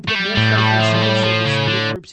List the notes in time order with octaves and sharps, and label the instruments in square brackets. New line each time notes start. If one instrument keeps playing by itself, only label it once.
[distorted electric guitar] A3
G3
[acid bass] A2 [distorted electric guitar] G3
[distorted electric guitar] G3
F3
F3
G3
F3
C#3
D3